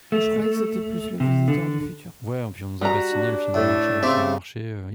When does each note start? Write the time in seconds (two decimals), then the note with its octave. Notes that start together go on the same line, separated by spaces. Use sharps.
0.12 A3
1.20 C3
1.48 D3
2.81 G3 F#4 A#5
3.12 D4
3.54 A2 A3
4.03 C#3 C4 G4 E5